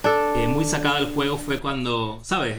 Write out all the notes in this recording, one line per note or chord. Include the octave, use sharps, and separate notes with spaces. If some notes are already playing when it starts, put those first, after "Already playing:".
D4 A4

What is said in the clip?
eh, muy sacada del juego fue cuando, ¿sabes?